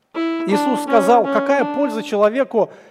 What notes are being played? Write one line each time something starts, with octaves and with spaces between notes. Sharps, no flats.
E4
D4
C#4
C#4
D4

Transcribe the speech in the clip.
Иисус сказал, какая польза человеку,